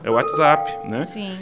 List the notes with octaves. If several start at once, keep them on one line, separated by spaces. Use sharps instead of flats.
A#4
A4
A4
G5
F5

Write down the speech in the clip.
é o WhatsApp. Né? Sim.